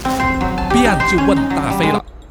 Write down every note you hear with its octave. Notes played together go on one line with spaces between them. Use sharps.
C4
C5
F#3
A5
G4
D#4
C5
C#4
D#4
F#3
G3
G#3